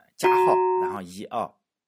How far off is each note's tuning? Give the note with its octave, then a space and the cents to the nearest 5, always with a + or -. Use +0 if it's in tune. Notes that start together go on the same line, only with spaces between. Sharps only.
F#4 +0 A#5 -10